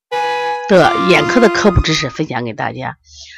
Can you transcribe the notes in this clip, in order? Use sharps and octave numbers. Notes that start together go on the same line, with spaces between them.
B4 G#5
F4 D6
D#6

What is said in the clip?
的眼科的科普知识分享给大家。